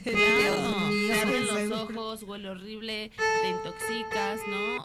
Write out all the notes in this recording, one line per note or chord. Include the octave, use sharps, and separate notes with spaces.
G#4
G#4
A4
A4
A4
G#4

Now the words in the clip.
Claro, te arden los ojos, huele horrible, te intoxicas, ¿no?